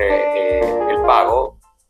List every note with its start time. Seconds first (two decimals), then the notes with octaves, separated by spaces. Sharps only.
0.10 D4
0.61 A#2
0.80 G#4
1.04 F4